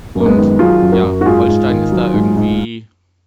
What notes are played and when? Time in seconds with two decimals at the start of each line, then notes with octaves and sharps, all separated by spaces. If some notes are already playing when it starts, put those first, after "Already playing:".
0.15 F#2 A#3
0.26 G#3 B3
0.37 D#3
0.59 F#3 F4 G#4
0.81 F#2
0.92 F#4 A#4
1.03 F#2
1.21 F#4
1.26 G#2 F4 G#4
1.48 G#2
1.69 D#3
1.92 F#3
2.14 G#2
2.36 G#2